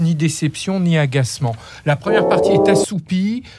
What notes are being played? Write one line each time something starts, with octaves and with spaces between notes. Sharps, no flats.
D#2 B2 F3 F#3 C#4 A4
D2 G#2 G3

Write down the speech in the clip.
ni déception ni agacement. La première partie est assoupie,